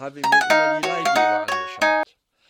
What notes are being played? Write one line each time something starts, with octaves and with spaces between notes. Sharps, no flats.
A#5
G#5
F#5
D#4 F5
F#4 C#5
F5
D#4 F#5
F#4 C#5
D#4 G#5